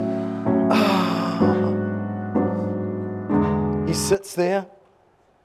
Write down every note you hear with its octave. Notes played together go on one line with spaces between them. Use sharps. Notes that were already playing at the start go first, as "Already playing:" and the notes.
Already playing: A2 F#3 C#4 E4
A2 F#3 C#4 E4
G#2 F#3 B3 D4 F#4
G#2 F#3 B3 D4 F#4
E2 D3 G#3 D4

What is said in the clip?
Ah. He sits there